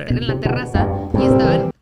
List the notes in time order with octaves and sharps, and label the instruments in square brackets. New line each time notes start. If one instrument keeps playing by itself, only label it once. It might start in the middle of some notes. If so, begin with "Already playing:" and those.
[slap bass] B2
C3
B2
F2
G2
[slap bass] G2 [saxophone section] C3 G3 C4
[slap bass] A2
D3
E3